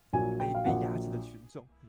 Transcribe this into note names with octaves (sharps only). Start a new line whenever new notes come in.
A#1 A#2 F#3 A#3 G#5
G5
F5
A#1 A#2 F#3 A#3 F#5